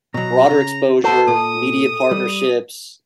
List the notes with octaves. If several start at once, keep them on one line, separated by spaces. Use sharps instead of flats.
B2 F#3 A#5
C#3
B3 F#4 A4 C5
A#2 D#6
G3